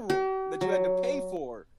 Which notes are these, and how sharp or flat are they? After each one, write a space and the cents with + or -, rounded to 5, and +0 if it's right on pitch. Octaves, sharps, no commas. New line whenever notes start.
G4 -45
F#3 +0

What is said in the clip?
room that you had to pay for